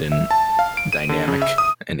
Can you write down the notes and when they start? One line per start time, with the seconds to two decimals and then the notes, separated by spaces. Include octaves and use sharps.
0.12 E5
0.31 A5
0.59 F5
0.77 D7
0.93 D#7
1.09 D3
1.28 C#3
1.42 E5
1.58 D#6